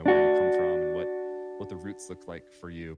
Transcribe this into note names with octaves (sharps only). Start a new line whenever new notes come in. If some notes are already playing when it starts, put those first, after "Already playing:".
D4 F#4